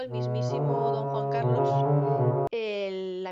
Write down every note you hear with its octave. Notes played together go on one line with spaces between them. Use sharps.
B2
C#3
D3
C#3
C#3
B2
C#3
C#3
D3
C#3
B2
C#3